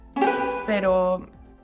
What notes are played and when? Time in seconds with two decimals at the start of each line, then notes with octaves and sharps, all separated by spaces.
0.16 C#4
0.21 G4
0.27 B4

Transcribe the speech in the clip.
pero